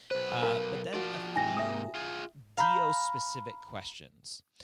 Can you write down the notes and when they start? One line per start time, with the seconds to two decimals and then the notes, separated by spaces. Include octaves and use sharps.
0.11 B1 B4 C5
0.43 F4 A#4 F5 A5
0.94 F3 F#4 D5 F#5
1.36 G#2 C3 E4 G5 G#5 A#6
1.57 E5 D#6
1.95 F4 G#4
2.57 F5 A#5 B5 G6